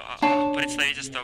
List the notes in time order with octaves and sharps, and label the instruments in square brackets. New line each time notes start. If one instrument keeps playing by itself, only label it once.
[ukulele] D4 C#5 A5